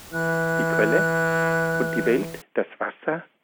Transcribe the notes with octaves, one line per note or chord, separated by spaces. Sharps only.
E3 F#6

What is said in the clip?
die Quelle und die Welt, das Wasser